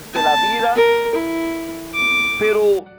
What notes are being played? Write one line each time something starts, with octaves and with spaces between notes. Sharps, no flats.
A5
A#4
E4
D6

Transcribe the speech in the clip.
de la vida, pero